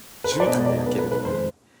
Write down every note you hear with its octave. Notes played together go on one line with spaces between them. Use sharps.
B4
C5
D5
B1 B2 G#3 D#5
D5
B1 B2 G#3 B4
B4
B4
F2 D#3 G#3 C5